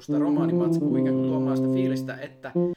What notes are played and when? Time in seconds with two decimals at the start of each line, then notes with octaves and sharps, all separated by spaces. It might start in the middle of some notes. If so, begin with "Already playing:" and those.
0.09 D3
0.27 D3
0.37 E3
0.51 F3
0.65 E3
0.81 D3
0.90 B2
0.94 C3
2.55 F3